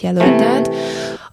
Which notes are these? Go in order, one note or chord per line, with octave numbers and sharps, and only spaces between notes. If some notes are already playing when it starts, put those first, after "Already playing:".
C3 E3 A3